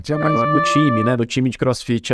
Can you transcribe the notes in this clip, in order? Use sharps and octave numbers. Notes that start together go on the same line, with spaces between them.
D5